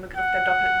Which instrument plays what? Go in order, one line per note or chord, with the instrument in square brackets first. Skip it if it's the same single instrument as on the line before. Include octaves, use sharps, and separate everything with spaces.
[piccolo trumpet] F#5